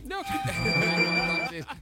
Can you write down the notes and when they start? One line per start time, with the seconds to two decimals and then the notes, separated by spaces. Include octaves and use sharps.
0.22 G5 D#6
0.53 E3 F3 D7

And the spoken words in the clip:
No, tai siis